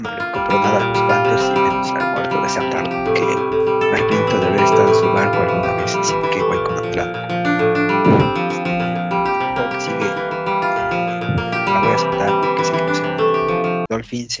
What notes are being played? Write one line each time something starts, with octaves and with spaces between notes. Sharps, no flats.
A#3
F4
G3
G3
A#2
A#2
G3
F4
C3
C4
G3
G3
G3
F4
C3
G3
G4
C3
F3
G4
A2
G3
A2
A2
G3
A4
A2
E3
C4
C3
G3
A2
A2
G3
F4
E3
F3
G4
A#2
G3
E3
E3
A3
A#2
A#2
F3
A#2
A#2
F3
D4
A2
D4
G3
G3
C4
F3
F3
F3
A#2
A#2
G3
G4
C3
A#3
G4
E3
A#3
E3
E3
G3
F4
A#2
F3
A#2
A#2
A#3
G4
G3
E3
C3
C3
G3
E3
E3
E3
D4
C3
A3
G4
F3
F3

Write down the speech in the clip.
no le compro nada a los Panthers y menos al muerto de Sam Darnold, que me arrepiento de haber estado en su barco alguna vez, así que voy con Atlanta. Este, el juego que sigue eh, la voy a saltar porque sé que va a ser un anime Dolphins